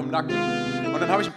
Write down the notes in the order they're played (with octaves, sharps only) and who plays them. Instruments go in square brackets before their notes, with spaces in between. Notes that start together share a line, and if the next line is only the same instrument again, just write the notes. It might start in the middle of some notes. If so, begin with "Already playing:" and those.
Already playing: [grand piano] C3 B3
D#3
[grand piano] G#3 [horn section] F4
[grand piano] B3
C3
[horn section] E4 [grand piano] A4
[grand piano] A3